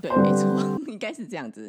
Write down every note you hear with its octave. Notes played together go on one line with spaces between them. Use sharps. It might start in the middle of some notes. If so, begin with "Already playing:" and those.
C5
D3 G3 C4 B4